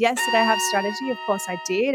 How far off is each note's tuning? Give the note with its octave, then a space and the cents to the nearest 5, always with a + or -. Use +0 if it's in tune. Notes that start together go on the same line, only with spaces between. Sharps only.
F#4 +0 A#5 +5
D#5 +45 A#5 +0